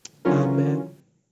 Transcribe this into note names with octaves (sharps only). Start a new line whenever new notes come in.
D3 E3 F#3 C#4 F4 A#4